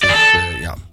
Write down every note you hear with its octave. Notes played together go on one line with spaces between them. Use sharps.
D5
G#4
A4